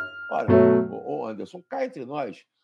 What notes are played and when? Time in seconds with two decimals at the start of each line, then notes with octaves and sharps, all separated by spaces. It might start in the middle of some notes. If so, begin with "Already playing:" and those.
Already playing: F6
0.48 B2 F#3 A3